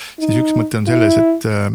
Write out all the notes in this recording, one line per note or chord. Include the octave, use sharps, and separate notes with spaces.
D#4
E4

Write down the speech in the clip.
siis üks mõte on selles, et,